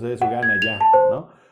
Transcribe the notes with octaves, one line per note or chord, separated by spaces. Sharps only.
F#5
G#6
F7
A5
C5